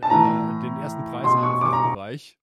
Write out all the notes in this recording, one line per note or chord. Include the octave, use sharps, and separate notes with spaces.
A5
A2 E3 A#5
B2 C6
C#6
D6
A#5